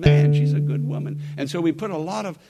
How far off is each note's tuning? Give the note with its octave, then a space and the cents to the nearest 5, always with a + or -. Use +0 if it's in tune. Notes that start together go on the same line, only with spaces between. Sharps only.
D3 -5